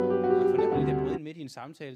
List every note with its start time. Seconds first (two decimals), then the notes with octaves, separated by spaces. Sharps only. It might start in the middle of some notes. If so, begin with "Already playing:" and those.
Already playing: G2 F#3 B3 B4
0.10 G4
0.24 F#4
0.30 G4
0.44 G4
0.58 A4
0.71 D2 C3 G3 F#4